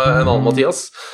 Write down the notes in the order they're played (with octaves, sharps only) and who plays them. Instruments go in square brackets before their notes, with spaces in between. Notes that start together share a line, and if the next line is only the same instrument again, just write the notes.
[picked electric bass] D3
D#3
F#2
C3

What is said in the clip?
en annen Mathias.